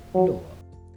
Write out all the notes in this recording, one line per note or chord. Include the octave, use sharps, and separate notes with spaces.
F#3